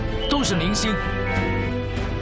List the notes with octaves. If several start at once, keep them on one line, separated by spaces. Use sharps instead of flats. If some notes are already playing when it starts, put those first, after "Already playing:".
C#5 F#7 G7
F#3 G4 C5
B4 E6 A6 B6
A#4 G5 C#7
F#4